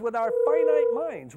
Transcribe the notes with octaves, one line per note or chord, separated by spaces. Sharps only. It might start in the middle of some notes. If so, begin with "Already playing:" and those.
A#4 B4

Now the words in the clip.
with our finite minds,